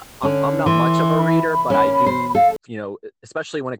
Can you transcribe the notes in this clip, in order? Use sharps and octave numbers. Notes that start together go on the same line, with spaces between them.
D3 C#4
E3 C6
B5
A#3 C#4
C5 B5
A4 F5